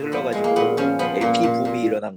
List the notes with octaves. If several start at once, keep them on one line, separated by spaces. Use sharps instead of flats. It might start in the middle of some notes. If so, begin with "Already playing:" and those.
Already playing: A#2
F3 B3
A#2 G#3
A#3
A#2 B3
F3 C#4
F3 B3
A#2 A#3
A#2
A#2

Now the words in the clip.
흘러가지고 LP 붐이 일어난